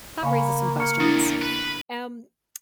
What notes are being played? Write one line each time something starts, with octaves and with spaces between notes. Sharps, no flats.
C#3 A#3 F5 G#5 B5 C#6
C#6 F6 C#7
E2 D4 E4 D#6
B4